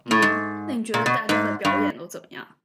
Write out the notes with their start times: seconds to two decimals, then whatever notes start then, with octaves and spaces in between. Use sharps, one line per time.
0.11 A2
0.22 G#2
0.94 A#2
1.06 B2
1.29 G#2
1.65 G2